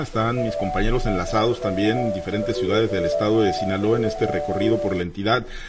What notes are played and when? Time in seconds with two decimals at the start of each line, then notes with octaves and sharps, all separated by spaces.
0.13 B4
0.25 B4
0.37 E5
0.47 D5
0.59 F#5
0.94 F#5
1.06 E5
1.27 D5
1.51 B4
1.62 E5
1.74 E5
1.85 F#5
1.96 D5
2.32 D5
2.42 B4
2.55 F#4
2.66 A4
2.77 B4
2.89 D5
3.03 D5
3.12 E5
3.34 F#5
3.46 F#5
3.57 E5
3.69 E5
3.81 B4
3.91 A4
4.03 E5
4.15 F#5
4.27 D5
4.39 F#5
4.50 D5
4.60 F#4
4.72 D5